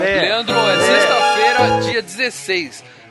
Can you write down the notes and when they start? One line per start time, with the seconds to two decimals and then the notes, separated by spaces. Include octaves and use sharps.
0.49 C#3 G3 B4 D5 F6
0.80 B3 A4
1.19 G#5
1.58 A2 B4 C5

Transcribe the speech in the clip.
Lê. Leandro, é Lê. sexta-feira, dia 16.